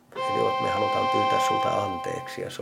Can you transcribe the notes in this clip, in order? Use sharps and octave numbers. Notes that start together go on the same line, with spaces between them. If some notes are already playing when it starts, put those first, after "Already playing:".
C5 G5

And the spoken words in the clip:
että joo, me halutaan pyytää sulta anteeksi ja se